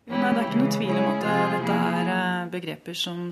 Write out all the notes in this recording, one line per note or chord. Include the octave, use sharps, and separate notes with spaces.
E3 G#3 C#4 E4 G4
C#3 E3 G#3
G#3 C#4 E4 G#4
C3 F3 C4 F4 G#4
F3 A#3 E4 G#4